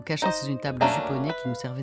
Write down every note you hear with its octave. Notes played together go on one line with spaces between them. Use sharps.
D#4 C5 D#5
F#3 A3 A#3 C#4 D4
B4